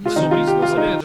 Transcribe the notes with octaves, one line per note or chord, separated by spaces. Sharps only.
F4
C3 D#3 D#4
F4
G4
F4
D#4